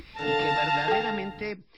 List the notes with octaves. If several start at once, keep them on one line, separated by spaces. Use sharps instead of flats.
D3 D#3 F3 F5 A5 A#5
A4 G5